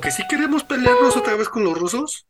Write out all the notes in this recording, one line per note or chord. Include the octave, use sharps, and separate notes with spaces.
F#5
B4
G#4